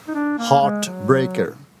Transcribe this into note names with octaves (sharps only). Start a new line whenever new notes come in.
D#4
D4
A#3
G#3
F#3